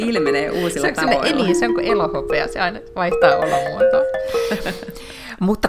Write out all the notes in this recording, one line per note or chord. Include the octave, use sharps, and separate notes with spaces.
A#4
G#4
F5
D#4
F4
F4
G#4
A#4
A#4
C5
F5
D#5
F5
D#5
C5
C5
D#5
A#4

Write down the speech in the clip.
ilmenee uusilla se tavoilla. Niin, se on kuin elohopea, se aina vaihtaa olomuotoa. Mutta